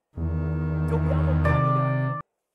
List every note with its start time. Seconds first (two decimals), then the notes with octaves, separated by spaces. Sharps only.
0.17 E2 D#3
1.45 C3 D5